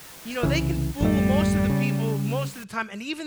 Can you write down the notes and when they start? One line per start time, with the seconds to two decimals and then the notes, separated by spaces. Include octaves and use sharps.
0.43 C2 C#3 E3
1.01 G#1 F2 G3 A3
1.70 C#3